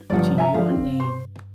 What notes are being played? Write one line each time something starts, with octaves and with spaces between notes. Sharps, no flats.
G1 G2 F3 D5 F#5
E5 G#5 A#5
F3 G#3 D5 F5
C4
C5 C6